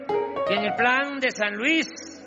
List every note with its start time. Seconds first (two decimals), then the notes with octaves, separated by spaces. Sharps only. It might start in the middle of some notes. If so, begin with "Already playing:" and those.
0.09 G#4
0.14 A#4
0.36 C#5
0.47 D#5
0.57 F5
0.68 F#5
0.78 F#5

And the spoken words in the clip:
que en el plan de San Luis